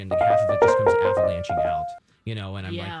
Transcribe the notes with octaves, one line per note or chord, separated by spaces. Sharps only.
D#5
F5
D#5
D5
A#4
C5
A#4
C5
D#5
D5
F5
D#5
F5